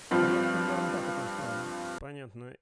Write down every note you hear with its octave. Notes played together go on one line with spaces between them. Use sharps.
G2 F3 C4 F4